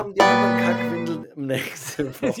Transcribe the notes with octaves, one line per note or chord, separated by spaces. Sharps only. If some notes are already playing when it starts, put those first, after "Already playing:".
A#2 F#3 G3 B3 G4 B4 D5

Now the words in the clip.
kommen die anderen Kackwindeln im nächsten Woche.